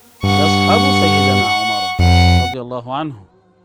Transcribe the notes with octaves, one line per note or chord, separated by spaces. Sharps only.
G2 F#5 C#6
F2 F#5